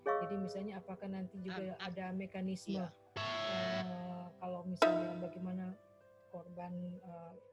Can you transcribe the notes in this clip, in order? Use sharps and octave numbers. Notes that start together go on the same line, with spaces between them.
G#4 C#5 D#5 F5 C#6 E6
C#5 E5
D#4 F4 E5